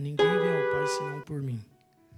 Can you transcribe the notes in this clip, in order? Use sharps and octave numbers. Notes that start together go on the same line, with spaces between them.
G4 G#4 B4